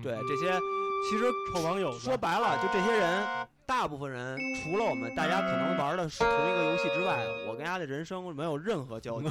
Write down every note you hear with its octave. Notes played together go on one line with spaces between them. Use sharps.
G4 D6
A#3 A#4 C5 F#5
C4 C#7 E7
F#3 E5 D#6 F6
A#3 C#5 D#6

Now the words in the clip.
对这些，其实臭网友说白了，就这些人，大部分人除了我们大家可能玩的是同一个游戏之外，我跟大家的人生没有任何交集。